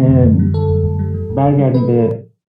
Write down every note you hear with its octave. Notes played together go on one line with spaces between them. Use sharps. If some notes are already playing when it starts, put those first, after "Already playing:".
Already playing: D3 A3
F#2
F#2
G3
D3 A4
F#2
F#2
G3
E3
G2
G2
G3
E3 B4